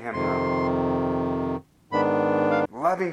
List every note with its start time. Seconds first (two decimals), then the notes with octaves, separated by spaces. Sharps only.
0.13 F2 C3 D#3 C6
1.91 G#2 D#3 B3 D4 B5
2.51 F5